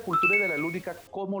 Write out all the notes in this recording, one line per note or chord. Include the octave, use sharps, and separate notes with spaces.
E6
E7
C#7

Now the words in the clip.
cultura y de la lúdica, ¿cómo